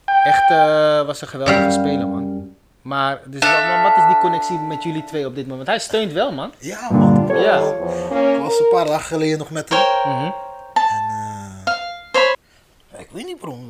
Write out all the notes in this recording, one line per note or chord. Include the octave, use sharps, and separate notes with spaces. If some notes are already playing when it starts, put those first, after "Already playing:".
G5
F#2 G3 F5
D4 A4 E5 F5
G2 A#2 D3 G3 D4 F4
G3 F4 A4 C#5
E2 F3
A#3 C#4
A#4
A#4 C5 C#5 G5
A5
F5
C5 C#5 E5 B5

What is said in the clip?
Echt eh, was een geweldige speler, man. Maar dus, wa- wa- wat is die connectie met jullie twee op dit moment? Hij steunt wel, man. Ja, man, klopt, Ja. man. Ik was een paar dagen geleden nog met hem. Mhm. En eh, ik weet niet, bro.